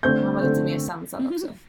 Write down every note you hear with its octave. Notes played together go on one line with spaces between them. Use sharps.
D3 A3 C4 G6
D3 A3 C4